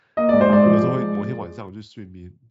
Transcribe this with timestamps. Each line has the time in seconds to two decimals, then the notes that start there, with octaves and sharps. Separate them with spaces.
0.17 A#3 D#5
0.29 G#2 D5
0.41 C5
0.49 G#2 D5
0.66 F3
0.81 G#3